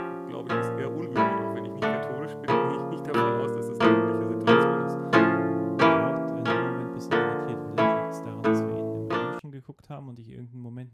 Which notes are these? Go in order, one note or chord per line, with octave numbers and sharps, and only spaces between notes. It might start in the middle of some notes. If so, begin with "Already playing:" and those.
Already playing: F3 C#4 G4
A#2 F3 C#4
A2 G3 C#4 E4
D3 A3 D4
C#3 F3 A#3
A#2 G3 D4
A2 F3 A#3
C#3 F3 A#3
A2 F3 C#4 F4
E3 A#3 C#4 G4
F3 A#3 C#4
D3 F3 A#3
E3 A3 C#4 E4
A2 E3 A3
F3 A#3 D4